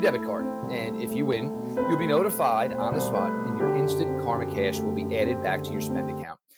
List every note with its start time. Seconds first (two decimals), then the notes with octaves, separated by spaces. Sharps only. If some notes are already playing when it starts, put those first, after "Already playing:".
Already playing: A3 E4
0.16 A3
0.39 C4
0.62 C2
0.85 A3
1.09 A3
1.31 A3
1.54 B2
1.77 C4 B4
1.99 A3
2.23 A3
2.46 A3
2.68 B2 C5
2.80 D5
2.91 C2 C5
3.14 A3 B4
3.37 B2
3.60 D3 G4
3.84 F#2
4.07 C4
4.30 F#2
4.52 A3
4.75 A3
4.98 F#2
5.21 C4
5.45 D3
5.67 A3
5.90 C4